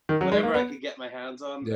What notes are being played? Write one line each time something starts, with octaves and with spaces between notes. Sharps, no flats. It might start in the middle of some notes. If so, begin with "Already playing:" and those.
D#3
F#3
G#3
A#3
B3